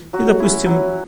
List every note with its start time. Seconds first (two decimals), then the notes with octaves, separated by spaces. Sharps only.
0.13 F#3 F#4
0.40 C#4 E4
0.66 F#3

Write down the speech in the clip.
и, допустим,